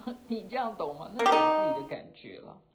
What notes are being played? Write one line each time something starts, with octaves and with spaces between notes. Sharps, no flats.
A#3
G4
D#4